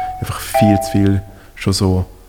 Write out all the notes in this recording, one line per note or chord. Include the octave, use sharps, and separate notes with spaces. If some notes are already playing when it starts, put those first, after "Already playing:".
Already playing: F#5
E5 G5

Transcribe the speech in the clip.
Einfach viel zu viel schon so